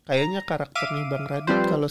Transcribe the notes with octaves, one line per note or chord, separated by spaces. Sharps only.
A#5
E5 F5 D6 D#7
F3 G3 C4 B4 C5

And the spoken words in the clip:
kayaknya karakternya Bang Radit kalau